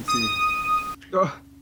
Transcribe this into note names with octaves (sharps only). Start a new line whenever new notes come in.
D#6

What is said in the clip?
Sí. Oh,